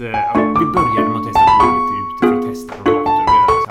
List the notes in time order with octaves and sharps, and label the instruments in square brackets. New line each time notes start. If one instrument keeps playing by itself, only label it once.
[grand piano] G#5
[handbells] A3 D4 F4 A4 D5 [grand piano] C#6
[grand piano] D6
C#6
[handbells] A3 D4 F4 A4 D5
[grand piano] A5
B5
[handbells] B3 F4 G#4 [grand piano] C#6
[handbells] B3 F4 G#4
[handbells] D4 F4 A4 [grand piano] C#6
[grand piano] A5
B5
[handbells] A4 [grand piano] C#6